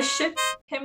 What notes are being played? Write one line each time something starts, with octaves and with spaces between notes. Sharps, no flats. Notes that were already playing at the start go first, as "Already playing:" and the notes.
Already playing: C#5
C5 D#5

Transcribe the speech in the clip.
ship him